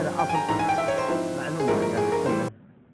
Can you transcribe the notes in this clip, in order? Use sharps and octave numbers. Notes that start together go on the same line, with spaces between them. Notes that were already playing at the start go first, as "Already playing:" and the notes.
Already playing: G2 F3 C4 C#5
G5
G#5
A#5
A#1 G#2 E3 A#5
G#5
G5
E5
C#5
C5
G#2 F3 C4 E4
G#4
G1 G2 F3 G#3 E4 A#4
A#4
G#4
A#4
E3 G3 C5